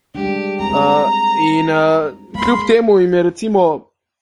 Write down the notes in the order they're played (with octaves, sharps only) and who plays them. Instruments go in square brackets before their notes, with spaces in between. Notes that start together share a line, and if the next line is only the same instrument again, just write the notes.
[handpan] G3 G#3 D4 [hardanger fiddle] G4
[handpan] G#3 C4 G#4 [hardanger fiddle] A#5
[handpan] G#3 A#3 F5 [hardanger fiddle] B5 C6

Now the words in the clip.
uh, in uh, kljub temu jim je recimo